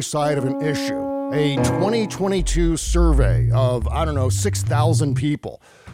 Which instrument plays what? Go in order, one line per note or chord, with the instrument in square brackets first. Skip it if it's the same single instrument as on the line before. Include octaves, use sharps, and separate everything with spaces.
[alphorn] C#4
[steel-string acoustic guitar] D2 B2 E3
[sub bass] F1
A1
A#2
D2
G2
A#2
C3